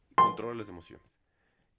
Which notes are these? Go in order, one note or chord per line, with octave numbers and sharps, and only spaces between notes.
C6